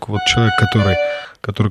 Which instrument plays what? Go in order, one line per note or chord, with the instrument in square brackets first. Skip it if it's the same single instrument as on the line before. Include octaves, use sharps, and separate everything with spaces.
[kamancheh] F#5
F#5
D5